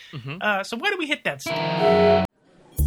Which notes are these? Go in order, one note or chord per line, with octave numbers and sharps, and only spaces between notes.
D#3 F3 E4 A#4
F#2 F#3 G#4 E5 F#5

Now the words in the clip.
Mhm. Uh, so why do we hit that sting?